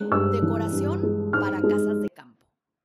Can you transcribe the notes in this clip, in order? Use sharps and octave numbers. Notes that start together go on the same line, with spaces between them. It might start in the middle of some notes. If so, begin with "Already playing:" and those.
Already playing: G#3 F#6
G2 E6
E3
G2
G#3
G#2 F6
G#3